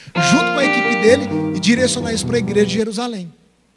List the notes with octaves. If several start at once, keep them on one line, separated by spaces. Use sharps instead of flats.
F3 F4
A#3
D4 G4
A#3
G2
D#3
D#3
G2
E2
B2
G3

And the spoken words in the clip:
junto com a equipe dele, e direcionar isso para a igreja de Jerusalém.